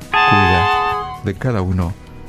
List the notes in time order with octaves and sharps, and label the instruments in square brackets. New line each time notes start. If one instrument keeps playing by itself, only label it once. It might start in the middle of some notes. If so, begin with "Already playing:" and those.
[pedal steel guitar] G#4 [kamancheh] F#5 C6 [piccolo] A5